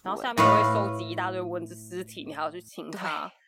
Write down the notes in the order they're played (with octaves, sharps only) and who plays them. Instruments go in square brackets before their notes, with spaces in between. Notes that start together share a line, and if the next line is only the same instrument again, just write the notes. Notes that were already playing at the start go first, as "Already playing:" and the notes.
[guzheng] A2 B4 F5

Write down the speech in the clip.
然后下面我会收集一大堆蚊子尸体，你还要去清它，